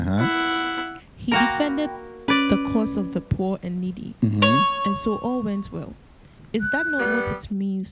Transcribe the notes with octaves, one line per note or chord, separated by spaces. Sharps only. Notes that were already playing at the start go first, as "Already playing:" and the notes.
E4 F#5
A#3 F#4 A#4 G5 B5
C#4 B4 D5
C#5
F#6
G3 B3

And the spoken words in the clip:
huh. He defended the cause of the poor and needy, and so all went well. Is that not what it means